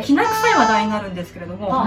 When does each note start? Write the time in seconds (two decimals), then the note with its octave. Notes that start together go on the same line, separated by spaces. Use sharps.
0.23 A4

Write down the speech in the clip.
きな臭い話題になるんですけれども。